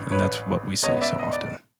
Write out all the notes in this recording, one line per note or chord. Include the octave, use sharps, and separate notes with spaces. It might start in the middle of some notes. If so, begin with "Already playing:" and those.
Already playing: A1 G2 E3
B4 C#5
C#2 B2 G#3 B3 C#5 D#5
D5 E5
D#5
D5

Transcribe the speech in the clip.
And that's what we see so often.